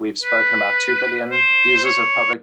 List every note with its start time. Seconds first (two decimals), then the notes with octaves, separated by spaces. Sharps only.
0.22 B4
1.31 C5
1.85 C#5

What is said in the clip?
we've spoken about two billion users of public